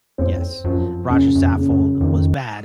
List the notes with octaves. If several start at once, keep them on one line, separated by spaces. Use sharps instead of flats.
F2 C4
F#2 F3
F#2 C#3
F#2
F2
C#3
F#2
F2 D#3